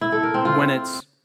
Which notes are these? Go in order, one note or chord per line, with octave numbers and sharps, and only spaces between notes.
E4
A4
A#4
C4
F4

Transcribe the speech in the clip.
when it's